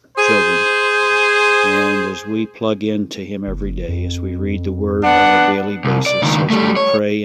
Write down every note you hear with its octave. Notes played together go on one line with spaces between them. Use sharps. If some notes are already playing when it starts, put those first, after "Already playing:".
G#4 C5
F#1
F2
B3 D4 F#5
C2
D5
C#2 D#3
G3 A3
C#5